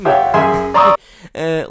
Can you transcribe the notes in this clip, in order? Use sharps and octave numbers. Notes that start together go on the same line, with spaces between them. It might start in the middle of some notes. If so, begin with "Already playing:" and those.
F4 G4 C#5 E5 F#5 G5
F#2 G#4 E5 G#5 C6
D5 A#5 C6 C#6 D#6 E6